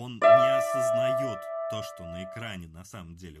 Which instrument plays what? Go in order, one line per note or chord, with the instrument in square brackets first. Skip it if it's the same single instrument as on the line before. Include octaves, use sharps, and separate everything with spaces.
[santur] D5 E5